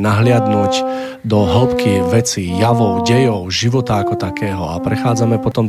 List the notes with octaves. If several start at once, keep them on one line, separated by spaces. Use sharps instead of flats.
C4
B3
A#3
B3
F4
D4
C4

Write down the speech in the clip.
nahliadnúť do hĺbky veci, javov, dejov, života ako takého a prechádzame potom